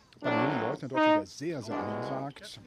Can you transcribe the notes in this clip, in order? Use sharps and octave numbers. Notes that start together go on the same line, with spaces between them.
A#1 A2 F#3 D4
D#4
C2 B2 G#3 D4